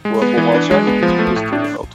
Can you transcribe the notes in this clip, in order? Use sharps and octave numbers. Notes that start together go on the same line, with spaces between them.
G#3
B3
E3
D4
G#3
B3
F3
A3
A2
D4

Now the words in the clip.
по, умолчанию, в принципе, выставлено вот,